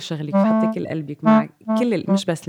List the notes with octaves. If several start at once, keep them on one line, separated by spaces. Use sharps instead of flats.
G3
A3
A3
A3
G3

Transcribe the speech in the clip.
شغلك بتحطي كل قلبك مع كل ال- مش بس